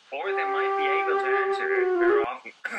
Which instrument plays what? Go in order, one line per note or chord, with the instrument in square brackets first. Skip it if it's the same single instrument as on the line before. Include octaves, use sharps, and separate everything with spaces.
[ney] G4
F#4
F4
G#4